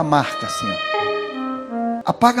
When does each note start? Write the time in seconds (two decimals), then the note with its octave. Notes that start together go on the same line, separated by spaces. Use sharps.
0.22 D#5
0.94 G#4
1.28 C4
1.69 A#3